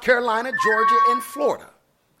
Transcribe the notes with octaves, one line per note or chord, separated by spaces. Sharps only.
A6
C6
A#6
G6
C#6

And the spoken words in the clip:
Carolina, Georgia, and Florida.